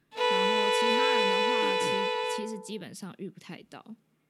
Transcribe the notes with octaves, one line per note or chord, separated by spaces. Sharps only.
A4 B4